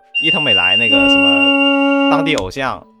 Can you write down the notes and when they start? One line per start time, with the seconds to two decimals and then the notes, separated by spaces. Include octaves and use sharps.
0.15 F7
0.89 C#4